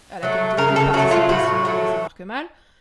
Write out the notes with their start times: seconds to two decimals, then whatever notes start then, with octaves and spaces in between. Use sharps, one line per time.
0.23 F#3 A3
0.57 C#3 A#4
0.76 A4
0.93 F#3 F#4
0.98 A3
1.11 F4
1.29 A2 F#4
1.65 F#3 A3